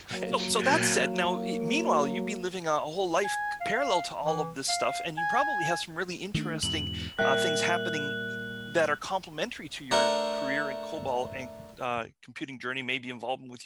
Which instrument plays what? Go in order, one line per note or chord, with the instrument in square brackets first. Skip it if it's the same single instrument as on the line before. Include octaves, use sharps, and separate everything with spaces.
[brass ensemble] F#3 A#3
[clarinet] G#5
F5
E3
F5
G#5
[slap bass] D#3 A3 D4
[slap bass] E2 G#2 B2 [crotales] F#7
[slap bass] A#2 G3 [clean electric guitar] A#4 E5 G5 [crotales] F#6
[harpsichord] A3 D4 A#4 C5 F#5